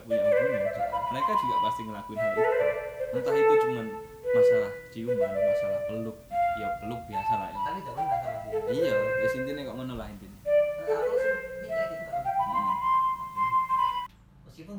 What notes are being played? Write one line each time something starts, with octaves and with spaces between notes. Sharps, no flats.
D5
D5
B4
C5
D5
E5
F5
B5
B5
C6
B5
E5
A4
B4
C5
D5
C5
B4
A4
B4
B4
E5
D5
F5
A5
B5
G5
F5
E5
A4
B4
C5
D5
A4
B4
C5
E5
F5
G5
B5
C6
B5
C6
C6
C6
B5